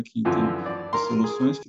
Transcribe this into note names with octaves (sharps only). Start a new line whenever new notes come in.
F#2 D3 E3 F3 C4
D5
A#4 C6
G#4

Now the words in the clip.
aqui, então, de soluções que